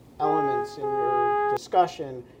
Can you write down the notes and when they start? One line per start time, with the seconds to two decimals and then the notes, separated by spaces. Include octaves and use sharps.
0.23 G#4
0.82 G#4